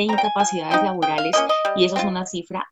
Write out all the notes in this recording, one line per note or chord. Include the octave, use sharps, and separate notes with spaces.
G3 C4 A#5
G5
G#5
F3 G#5
C4 D#4 G5
C#3 G5
F5
F3 A#3 C#4 D#5
D#5
G3
C4 F4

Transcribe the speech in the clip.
incapacidades laborales y eso es una cifra